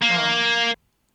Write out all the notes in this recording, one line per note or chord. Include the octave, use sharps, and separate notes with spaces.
A#3